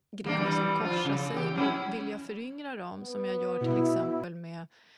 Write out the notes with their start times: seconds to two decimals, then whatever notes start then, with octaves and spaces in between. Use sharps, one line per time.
0.24 E2 A#3 D4
0.38 E3 G3
0.81 F3 F4
1.05 C#3
1.34 E2 G4
1.56 F#3 C#4 E4
2.99 B3
3.61 B2 E4